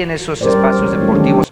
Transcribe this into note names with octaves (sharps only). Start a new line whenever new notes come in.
G3 C#4 G4 A#4 C5 D5
E3 G#3 C#5
A3 C#4 D#4 F4 A4
D#3 F#3 C4 D4 G4 A4